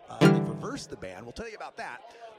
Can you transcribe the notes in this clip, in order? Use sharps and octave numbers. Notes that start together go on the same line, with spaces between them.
D3 E3 G3 F6